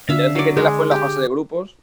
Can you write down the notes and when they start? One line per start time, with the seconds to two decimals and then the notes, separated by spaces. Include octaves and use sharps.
0.09 D3 D4 E5 F5
0.35 F#3 D5
0.57 G#3 G#4
0.91 G4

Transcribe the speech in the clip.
El de Bélgica-Italia fue en la fase de grupos.